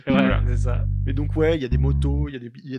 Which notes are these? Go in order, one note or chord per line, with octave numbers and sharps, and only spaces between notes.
G3 C4
G1
C#2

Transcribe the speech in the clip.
Ouais, voilà. c'est ça. Mais donc ouais, il y a des motos, il y, a des- il y a